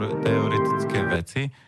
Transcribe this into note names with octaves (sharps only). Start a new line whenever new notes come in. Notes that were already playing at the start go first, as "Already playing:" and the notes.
Already playing: F3 G3 A3 A#3 C4
C3 D#3 A#4
A2 C3 C6
G4
A2 G4
G4
A#2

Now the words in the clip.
teoretické veci